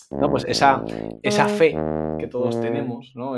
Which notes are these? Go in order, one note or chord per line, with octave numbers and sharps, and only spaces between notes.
C#2
A1
G#3
D#2
A#2